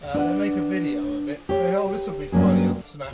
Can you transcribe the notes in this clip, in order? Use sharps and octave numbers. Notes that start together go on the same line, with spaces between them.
D4 B4 F#5
G4 C#5
G2 F#3 A#3 C#4 G#4